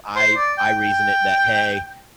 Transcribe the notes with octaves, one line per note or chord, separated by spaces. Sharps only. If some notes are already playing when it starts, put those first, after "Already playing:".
C5
D5
G5
G5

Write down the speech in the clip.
I I reason it that hey,